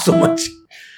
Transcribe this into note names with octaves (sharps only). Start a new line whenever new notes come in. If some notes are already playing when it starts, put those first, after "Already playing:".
E4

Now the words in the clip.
so much.